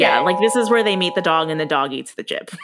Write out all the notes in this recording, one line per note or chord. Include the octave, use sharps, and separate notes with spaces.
C5 D5 G#5 B5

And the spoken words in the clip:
Yeah, like this is where they meet the dog and the dog eats the chip.